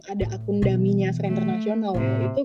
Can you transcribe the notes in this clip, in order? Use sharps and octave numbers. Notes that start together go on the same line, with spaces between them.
A2
B2 E3
A3
A2 C3 A#3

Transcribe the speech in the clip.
ada akun daminya Astra Internasional ya, itu